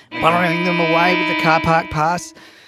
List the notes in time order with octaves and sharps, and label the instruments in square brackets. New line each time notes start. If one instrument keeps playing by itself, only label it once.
[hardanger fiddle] D#4 E4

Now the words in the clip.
burrowing them away with the car park pass.